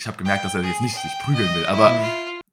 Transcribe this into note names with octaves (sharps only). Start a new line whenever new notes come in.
G5
G#4
G5
D#5
E4
F4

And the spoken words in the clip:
Ich habe gemerkt, dass er jetzt nicht sich prügeln will, aber Mhm.